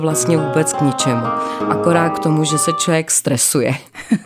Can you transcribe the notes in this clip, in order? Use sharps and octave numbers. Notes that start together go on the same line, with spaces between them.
B2
C#4
C4
D#4
A#3
G#2
G3
D5